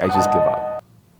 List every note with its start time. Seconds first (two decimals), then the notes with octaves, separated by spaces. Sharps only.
0.04 D#6
0.09 F#5
0.14 A5
0.19 D#5